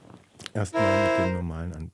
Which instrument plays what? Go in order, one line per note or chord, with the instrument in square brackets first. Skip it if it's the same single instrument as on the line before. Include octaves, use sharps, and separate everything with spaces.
[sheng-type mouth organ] E4 [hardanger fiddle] A#4 C5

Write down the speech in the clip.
erstmal mit dem Normalen an.